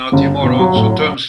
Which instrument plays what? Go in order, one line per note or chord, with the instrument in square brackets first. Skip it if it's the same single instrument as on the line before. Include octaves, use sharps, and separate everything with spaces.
[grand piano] G1 [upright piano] C#3
[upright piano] B2
[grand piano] F#3
[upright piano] A2